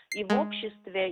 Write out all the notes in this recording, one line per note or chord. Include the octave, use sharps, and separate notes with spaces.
C7
G#3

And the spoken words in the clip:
и в обществе,